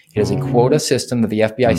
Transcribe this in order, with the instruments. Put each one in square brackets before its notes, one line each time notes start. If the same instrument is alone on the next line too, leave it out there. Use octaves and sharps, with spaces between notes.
[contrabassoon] F#2 [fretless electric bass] B2
[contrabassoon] F#2 [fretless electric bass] C#3
[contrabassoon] E2 [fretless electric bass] C#3